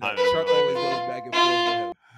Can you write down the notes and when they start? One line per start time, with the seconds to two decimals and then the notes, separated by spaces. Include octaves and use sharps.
0.17 B4
0.47 B4
0.76 F4
1.33 F4